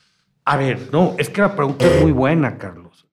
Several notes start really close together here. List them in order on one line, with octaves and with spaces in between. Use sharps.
B2 F3 E2